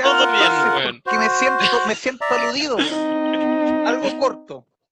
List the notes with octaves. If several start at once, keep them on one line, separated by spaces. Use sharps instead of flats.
F4 A#4 F#5
F#4 C5
D5 E5 A#5
C4 D#4